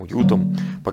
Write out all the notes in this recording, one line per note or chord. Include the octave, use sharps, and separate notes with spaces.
D3 F#3 G3 A#3